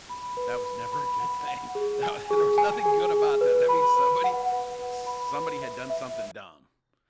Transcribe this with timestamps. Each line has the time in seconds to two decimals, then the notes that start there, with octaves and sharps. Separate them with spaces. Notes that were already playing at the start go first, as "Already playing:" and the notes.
0.09 B5
0.37 B4
0.65 B5
0.93 B5
1.20 F#5
1.47 F#5
1.75 G#4
2.03 G#5
2.31 G#4
2.58 G#5
2.86 G#4
3.13 G#4
3.41 B4
3.69 B5
3.96 B4
4.24 F#5
4.52 B4
4.79 B4
5.06 B5
5.35 B4
5.62 E5
5.90 E5